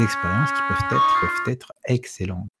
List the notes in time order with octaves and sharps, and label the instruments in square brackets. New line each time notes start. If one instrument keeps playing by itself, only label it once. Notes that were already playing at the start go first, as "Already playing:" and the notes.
Already playing: [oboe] C#4
[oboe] D#4 [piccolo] C#6
[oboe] F4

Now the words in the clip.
expériences qui peuvent être, peuvent être excellentes.